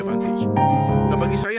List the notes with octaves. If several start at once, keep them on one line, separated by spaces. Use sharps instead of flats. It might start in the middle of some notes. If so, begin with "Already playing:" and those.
Already playing: G3
A#3
A#3
G#2
C#3 G5 A#5
C#3
C#2
G3